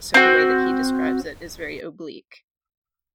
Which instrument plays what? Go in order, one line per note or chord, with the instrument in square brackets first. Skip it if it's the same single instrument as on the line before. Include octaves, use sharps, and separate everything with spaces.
[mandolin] C4 F#4